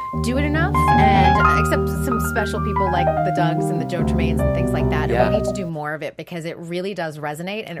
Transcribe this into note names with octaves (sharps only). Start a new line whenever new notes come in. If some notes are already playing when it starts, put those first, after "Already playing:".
Already playing: C6
D#2
D#2
D3
D#2 C6
G#5
D#2
G5
D#2 G5
G#5
D#2 C6 F6
D#6
D#2
G3
D#2
D#2 D#6
F6
G3 G6
D#2 D6
G3 B5
G#5
D#3 G5
D#5
D#3 F5
D#3
G3
C3
D2
C3
C2 D5
B2
C2
C2
B2 D#5
D#5
G3
D#5